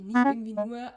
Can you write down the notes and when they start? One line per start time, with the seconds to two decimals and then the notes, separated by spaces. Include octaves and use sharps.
0.15 B3
0.24 C#4
0.57 G#3